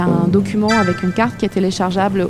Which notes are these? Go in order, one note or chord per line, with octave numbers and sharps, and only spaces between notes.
G1
E6 G6 A6 B6 D7